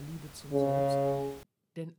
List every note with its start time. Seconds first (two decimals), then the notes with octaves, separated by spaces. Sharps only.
0.52 C#3